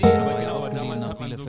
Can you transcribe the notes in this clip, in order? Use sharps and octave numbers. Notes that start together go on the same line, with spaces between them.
G#3 A4 A#4 F#5